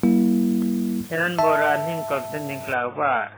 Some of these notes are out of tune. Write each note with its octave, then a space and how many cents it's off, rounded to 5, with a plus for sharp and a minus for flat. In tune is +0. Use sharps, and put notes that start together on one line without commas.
G3 -15 A#3 +30 E4 +0
E5 +0 A5 +0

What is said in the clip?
ฉะนั้นโบราณที่กดท่านยังกล่าวว่า